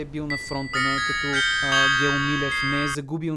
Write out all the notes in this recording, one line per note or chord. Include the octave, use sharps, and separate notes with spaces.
B6
D#6 F6 A6 A#6 C#7
G#6
F6 G6 B6 C#7 G7
C#6 D#6 G6 G#6 F7 G7
C7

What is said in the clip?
е бил на фронта, не е като а, Геомилев, не е загубил